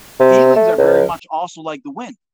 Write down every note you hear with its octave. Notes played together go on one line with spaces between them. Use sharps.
C3
A3
C#2